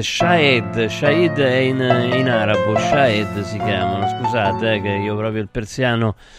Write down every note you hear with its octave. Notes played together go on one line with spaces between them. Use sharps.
A2 F3 E5
A2 F3 D#5
A2 F3 E5
D#5
C#5
C5
A2 F3 E5
F5
E5
A2 F#3 F5
F5
F#5
A5
A2 F#3 A5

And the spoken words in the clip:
Shahed, Shahed è in, in arabo, Shahed si chiamano. Scusate eh, che io proprio il persiano